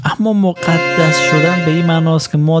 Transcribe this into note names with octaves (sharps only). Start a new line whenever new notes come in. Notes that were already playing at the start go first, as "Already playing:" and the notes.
C#3 F4 C5